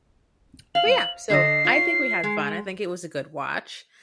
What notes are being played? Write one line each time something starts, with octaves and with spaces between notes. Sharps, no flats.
F5 F#7
D3 A4 D#5 C7
F4 C#5
G#3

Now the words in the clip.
But yeah, so I think we had fun. I think it was a good watch.